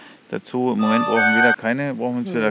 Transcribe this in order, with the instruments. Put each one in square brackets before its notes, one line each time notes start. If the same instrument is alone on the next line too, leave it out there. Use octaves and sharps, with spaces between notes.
[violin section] D5 A5 [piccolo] D#6
[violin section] F#5 [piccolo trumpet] F#6 [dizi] G6 [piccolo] C#7